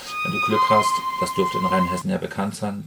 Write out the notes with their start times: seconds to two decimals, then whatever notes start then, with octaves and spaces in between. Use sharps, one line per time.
0.09 D#6
0.53 C6
0.96 C6
1.39 C6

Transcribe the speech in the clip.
Wenn du Glück hast, das dürfte in Rheinhessen ja bekannt sein.